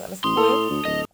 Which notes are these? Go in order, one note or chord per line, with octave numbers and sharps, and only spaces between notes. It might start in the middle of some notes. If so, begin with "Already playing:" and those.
A1 C6 D#6 G7
A2 A4 F7
D2
D1 D#5